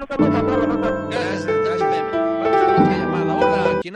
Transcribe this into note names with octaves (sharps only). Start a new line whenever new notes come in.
G2 D#3 A3 A4
C5
C5
B4
A4
G4
E4
A4
G4
F#4
G4
E2 D#3 G3
B4
B4